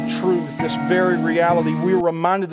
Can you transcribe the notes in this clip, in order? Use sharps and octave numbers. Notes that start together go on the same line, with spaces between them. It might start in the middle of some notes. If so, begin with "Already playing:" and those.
Already playing: D#3 A#3 C#4 E5 G#5
D#3 A#3 C#4 F#5 A#5
D#3 A#3